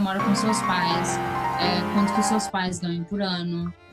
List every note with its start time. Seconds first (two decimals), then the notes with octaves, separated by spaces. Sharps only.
0.19 C#2 C3 G3 A#3 C#6
0.38 C6
0.49 A#5
0.55 C6
0.64 C#6
0.82 A#5
0.91 C2 C3 F3 G#5
1.08 G5
1.26 G5
1.35 C6
1.44 A#5
1.54 G5
1.62 G2 F3 G#3
1.98 C6
2.07 A#5
2.15 G5
2.24 G#5
2.34 G5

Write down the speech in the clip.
mora com seus pais, é, quanto que os seus pais ganham por ano,